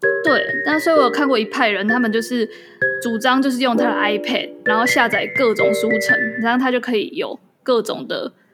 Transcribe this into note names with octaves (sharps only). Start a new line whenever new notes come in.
G4 A#4 C#5 G#6
A#6
A#6
B6
D4 G4 A#4
F4 G#4 B4 A6
G4 C5 G#6
D4 F4 G#4 B4 D5
F#4 B4 D5 A6
B6
C7
C#7
C7
G4 A#4 D5 C7
B6
A6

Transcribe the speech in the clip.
对，但是我有看过一派人，他们就是 主张就是用他的 iPad，然后下载各种书城，然后他就可以有各种的